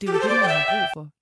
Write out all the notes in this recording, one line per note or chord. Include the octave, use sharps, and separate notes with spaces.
G4
A4
C5
D5
G5
E5
G5